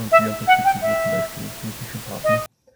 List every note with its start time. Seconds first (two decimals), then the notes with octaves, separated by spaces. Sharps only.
0.12 E5
0.47 F#5
0.65 G5
0.82 E5
2.24 D#5